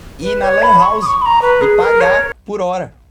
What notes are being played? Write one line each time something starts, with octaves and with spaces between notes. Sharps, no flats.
B4
C#5
B5
C#6
D#6
C#6
B5
A#5
B4
G#4
A#4
C#5